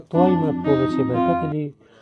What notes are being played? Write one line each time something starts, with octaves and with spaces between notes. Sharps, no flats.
F2 D4
F2
F2 D#4
F2
F2 F4